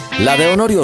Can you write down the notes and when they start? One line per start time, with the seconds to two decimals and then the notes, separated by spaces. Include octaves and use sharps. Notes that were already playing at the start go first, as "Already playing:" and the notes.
0.14 C4
0.29 B3